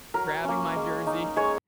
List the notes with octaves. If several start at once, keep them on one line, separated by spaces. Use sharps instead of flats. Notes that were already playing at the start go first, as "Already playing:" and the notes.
F#3 A#4
A#3 C#4
G#3
D#4
G#3 C#5